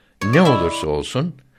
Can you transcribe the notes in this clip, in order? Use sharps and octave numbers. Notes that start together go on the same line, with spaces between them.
C#5
D5
E4 E5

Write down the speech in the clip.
ne olursa olsun